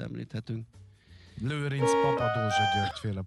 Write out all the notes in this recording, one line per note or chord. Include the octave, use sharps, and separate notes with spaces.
C#4 A#4
D#5 F#5
G5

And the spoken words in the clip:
említhetünk. Lőrinc Papa Dózsa Györgyféle